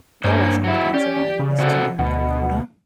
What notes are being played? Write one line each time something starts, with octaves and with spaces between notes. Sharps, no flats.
G2 A#3 C#4 C5
F#3 E4
C#4 G4 D5
C#3
C3 F#4 A4
D2 B2 F#5